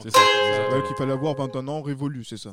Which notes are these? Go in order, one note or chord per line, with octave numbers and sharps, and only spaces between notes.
G#4 C5